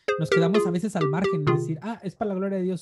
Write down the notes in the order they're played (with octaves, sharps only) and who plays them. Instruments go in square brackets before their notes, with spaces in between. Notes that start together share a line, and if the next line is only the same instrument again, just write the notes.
[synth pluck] G#4 C5
G4 A#4
F4 G#4
G4
G4
C3 D#3 F4 G#4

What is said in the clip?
nos quedamos a veces al margen en decir, ah, es para la gloria de Dios,